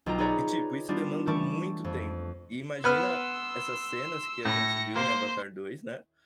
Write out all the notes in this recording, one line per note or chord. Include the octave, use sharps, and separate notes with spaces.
B1 F4 G5 A#5
D#4 G#4 B4 C#5 D5 A#5
G3 B3 D4 F4
E3 G3 A3 A5 C#6 D7
F2
B3 B4 C6 E6 F6
A2 A#6 C#7
A#3 C5 C6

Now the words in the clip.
E tipo, isso demanda muito tempo. E imagina essas cenas que a gente viu em Avatar 2, né?